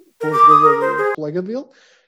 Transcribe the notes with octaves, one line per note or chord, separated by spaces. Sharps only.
A#4
D6
D#6
A#4
C5
G#4